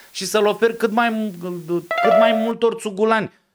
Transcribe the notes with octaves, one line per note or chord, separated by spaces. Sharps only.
E5
F5
D5
E5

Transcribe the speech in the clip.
și să-l oferi cât mai, cât mai multor țugulani